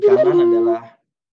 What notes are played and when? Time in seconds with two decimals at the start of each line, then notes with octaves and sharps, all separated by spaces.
0.02 G#4
0.10 G4
0.17 D#5
0.25 F#4
0.32 F4